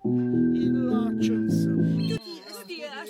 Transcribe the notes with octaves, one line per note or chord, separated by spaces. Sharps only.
B2
E2
B2
A3
A2
A1
A1